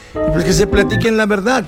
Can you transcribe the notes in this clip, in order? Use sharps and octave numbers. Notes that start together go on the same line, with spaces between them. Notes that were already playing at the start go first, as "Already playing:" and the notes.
G#1 D#4 A4 D#5
C#4 G4
B3 C4 D#4 G4 C5
A1 A#2 F3 A3 A6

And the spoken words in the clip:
Y pues que se platiquen la verdad.